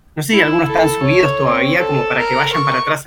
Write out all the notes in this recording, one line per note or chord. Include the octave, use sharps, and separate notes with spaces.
E4
A4
C#5
C4
A4
A#4
C#6